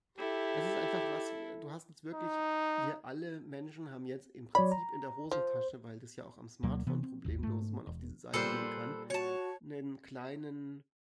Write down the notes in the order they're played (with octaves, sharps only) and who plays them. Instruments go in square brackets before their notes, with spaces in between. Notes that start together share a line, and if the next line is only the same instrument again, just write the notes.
[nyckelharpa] E4 A4 [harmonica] G4
[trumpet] D#4
[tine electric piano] F#3 C#5 D5 [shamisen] B5
[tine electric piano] A#5
[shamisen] F3 [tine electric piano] C5
[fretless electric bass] D2 B2 F#3 A#3
C3 E3 B3
C4
D1 G#1 D#2
G#2 A3
E1
[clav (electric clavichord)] A#2 G3 [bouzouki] A4 B4 C5
[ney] F#4 [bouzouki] C#5 A5